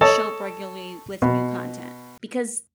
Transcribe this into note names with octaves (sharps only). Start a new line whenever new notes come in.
A4 C#5 D#5 A5
B2